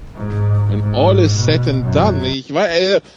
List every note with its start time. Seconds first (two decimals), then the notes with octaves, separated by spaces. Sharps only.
0.14 G#2
0.82 G#2
1.35 B2
1.83 F#2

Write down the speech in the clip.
When all is said and done. Ich, äh,